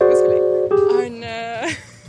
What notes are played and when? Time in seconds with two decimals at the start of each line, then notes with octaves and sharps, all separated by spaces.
0.01 F#4 G#4 C5 D5
0.71 G4 G#4